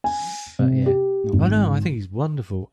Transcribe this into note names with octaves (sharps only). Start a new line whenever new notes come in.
G#5
C3
G4
G#1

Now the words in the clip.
But yeah, not. Oh no, I think he's wonderful.